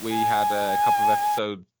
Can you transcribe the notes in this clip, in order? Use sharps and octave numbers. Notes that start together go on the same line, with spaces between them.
G#5
G#5